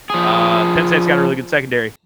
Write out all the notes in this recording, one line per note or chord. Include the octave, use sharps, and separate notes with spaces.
F3 G#4